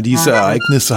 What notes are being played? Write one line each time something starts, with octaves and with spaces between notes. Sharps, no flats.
E3
B4
D3
F6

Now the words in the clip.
diese Ereignisse